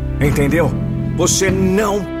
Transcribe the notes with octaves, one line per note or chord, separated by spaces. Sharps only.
F1 G#3 A3
C2 G2 D3 A#3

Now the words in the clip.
entendeu? Você não